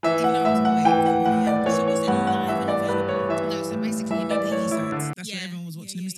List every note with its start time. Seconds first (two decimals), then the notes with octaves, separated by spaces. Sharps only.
0.03 E3 E5
0.24 F#5
0.45 A2 E5
0.65 F#5
0.85 E3 G5
1.06 F#5
1.25 A2 F#5
1.47 D5
1.66 E3 C#5
1.88 C#5
2.08 G2 F#5
2.27 F#5
2.48 E3 E5
2.68 D5
2.88 G2 B4
3.08 C#5
3.29 E3 E5
3.71 A2
4.10 E3 E5
4.31 D5
4.51 A2 C#5
4.71 E4
4.92 D3